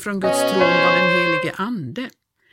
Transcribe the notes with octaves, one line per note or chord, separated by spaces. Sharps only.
B2 C#4 D#5
C5 C#5